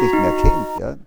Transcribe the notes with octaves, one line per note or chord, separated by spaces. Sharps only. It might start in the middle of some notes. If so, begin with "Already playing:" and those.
Already playing: F#4 A#5
D#4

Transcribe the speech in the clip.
nicht mehr kennt, ja?